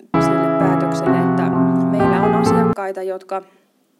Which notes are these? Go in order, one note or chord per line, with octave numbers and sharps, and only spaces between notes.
C#3 E3 E4
C#3 E3
C3 F3 F#4
C3 F3
A#2 F3 G4
G#4
A#2 F3 A4